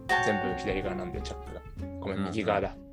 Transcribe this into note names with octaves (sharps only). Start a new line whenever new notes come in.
F#4 C#5 G5 A5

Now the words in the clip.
全部左側なんだよチャックがごめうんん右側だ、